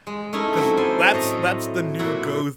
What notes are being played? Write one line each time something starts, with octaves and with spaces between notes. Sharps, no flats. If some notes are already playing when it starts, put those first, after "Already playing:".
G#3
A3 C#4 D#4 E4
F#3 C4 E4
A4 C5 D5 G#5 A5
A2 D#5 A#5
A#2 F#3 E4 D5 F#5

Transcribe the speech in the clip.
because that's that's the new go.